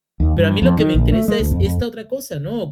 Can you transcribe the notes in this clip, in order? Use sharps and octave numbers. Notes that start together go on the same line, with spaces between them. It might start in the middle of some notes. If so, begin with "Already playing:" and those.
D#2
G2
F2
D#3
A#1
A3
G#3
D2
F2
F2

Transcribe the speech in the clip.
pero a mí lo que me interesa es esta otra cosa, ¿no?